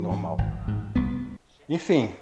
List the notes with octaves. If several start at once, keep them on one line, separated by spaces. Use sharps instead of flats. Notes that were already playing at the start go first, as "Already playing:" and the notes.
Already playing: F3
G#2
G#1
G#2
C2 B3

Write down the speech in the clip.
normal. Enfim,